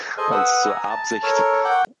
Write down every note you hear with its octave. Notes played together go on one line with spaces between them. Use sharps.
G#4 A4 C5 D#5 G#5
B4 F#5 D#6 E6
G#5 A#5
A5
A4 A#4 C#5
F#5 G5 D6